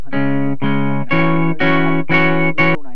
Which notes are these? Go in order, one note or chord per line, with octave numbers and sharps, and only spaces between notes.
C#3 G#3 C#4
C#3 G#3 C#4
E3 C#4 F#4 C#5
E3 C#4 F#4 C#5
E3 C#4 F#4 C#5
E3 C#4 F#4 C#5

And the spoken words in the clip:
හන්න කන්ට්‍රෝසි එකක් වුණා. කියන්නේ ආටිස්ට්ලා විදිහට ආටිස්ට්ලා සෑහෙන විරුද්ධ වුණා.